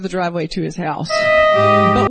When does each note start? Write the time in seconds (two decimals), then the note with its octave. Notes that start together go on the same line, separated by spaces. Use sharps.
1.11 D#5 E5
1.54 G#2 G4